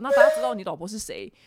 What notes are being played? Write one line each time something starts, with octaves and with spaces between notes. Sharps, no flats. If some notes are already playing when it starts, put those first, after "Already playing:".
C#5
D#5